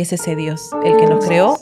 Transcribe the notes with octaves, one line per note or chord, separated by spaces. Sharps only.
A#4
D4 A4
D#4
E3 F#3 D4 G#5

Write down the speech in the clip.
es ese Dios, el que nos Así creó,